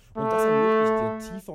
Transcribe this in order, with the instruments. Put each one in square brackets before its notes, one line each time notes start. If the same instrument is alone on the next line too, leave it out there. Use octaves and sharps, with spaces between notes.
[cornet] A3